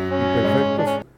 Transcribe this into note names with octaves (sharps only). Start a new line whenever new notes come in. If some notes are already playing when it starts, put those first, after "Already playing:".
Already playing: F#2 F#3
C#4
G#2 G#3
D4
C#4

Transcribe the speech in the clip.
y perfectos.